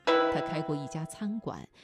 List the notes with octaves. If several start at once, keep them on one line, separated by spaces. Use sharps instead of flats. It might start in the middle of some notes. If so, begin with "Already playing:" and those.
D#3 E4 B4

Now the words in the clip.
他开过一家餐馆，